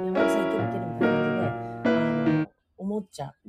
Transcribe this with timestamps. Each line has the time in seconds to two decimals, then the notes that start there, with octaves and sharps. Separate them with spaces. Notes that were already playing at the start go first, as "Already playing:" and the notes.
Already playing: F#3
0.15 C#4 E4 A#4
0.59 A#2
1.01 F#3 A#3 D#4 A#4
1.41 A#2
1.85 A#3 E4 B4
2.26 D#3